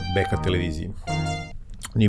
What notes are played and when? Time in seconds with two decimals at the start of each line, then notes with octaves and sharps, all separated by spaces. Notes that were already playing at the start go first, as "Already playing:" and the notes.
Already playing: G5
0.31 D#2 D#3
1.06 F2 D#3 F5
1.25 F5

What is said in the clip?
BK televiziji. Nije